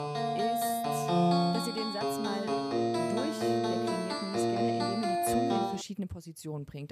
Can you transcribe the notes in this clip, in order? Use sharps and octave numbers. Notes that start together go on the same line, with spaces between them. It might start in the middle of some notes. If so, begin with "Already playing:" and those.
Already playing: D3
A#3
A#3
A#3
D3
F3
C#4
C#4
C#4
C#3
A3
C#3
A#2
E4
A3
A#2
A3
E4
D4
A#2
A#2
D4
F4
A#2
G3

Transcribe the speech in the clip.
ist, dass ihr den Satz mal durchdekliniert, ich es gerne, indem ihr die Zunge in verschiedene Positionen bringt.